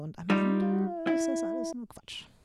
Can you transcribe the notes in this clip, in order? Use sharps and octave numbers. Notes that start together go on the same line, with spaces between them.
G3 D#4 F4
E4